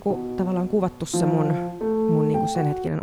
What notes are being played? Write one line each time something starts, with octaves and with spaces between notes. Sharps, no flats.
B2
F3
A3
G5
F#4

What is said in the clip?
kuin, tavallaan kuvattu se mun, mun niin kuin sen hetkinen